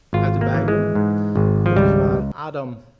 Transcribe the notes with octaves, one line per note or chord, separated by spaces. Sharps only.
G#1 F4
A#3
E3
G#3
G#2
G#1
F3
C#2 G3